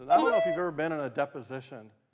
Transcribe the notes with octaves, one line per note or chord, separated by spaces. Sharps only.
F5
D#4
A#4
E5